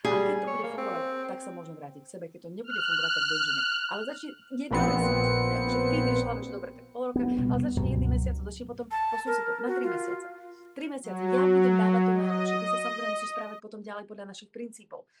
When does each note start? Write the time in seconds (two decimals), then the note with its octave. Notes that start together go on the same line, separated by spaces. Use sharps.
0.05 G3 G#4
0.47 C#5
0.63 A#3
0.77 C4
2.64 F6 F#6
4.70 A#1 A#2 B3 C4 C#7
7.16 B3
7.37 B2 G3
7.54 D#2
7.77 C#2 G2 B2 F#3
8.91 A5
9.27 A#4
9.67 F#4
9.83 F4
11.04 F#3
12.14 D#5